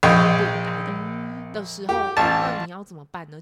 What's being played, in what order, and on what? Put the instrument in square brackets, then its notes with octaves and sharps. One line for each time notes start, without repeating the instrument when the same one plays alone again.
[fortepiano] A#1 D#5 G5
G4
A1 A5